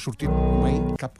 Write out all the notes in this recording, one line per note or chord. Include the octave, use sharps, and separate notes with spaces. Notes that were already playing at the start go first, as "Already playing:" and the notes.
B1 D#3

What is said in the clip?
sortit mai cap